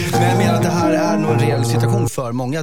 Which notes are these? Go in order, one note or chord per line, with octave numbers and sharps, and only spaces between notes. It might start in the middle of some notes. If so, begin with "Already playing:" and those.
Already playing: F3
A#2 G5
G#3
F5
F3
D#4
G#3
A#2
A#2
A#2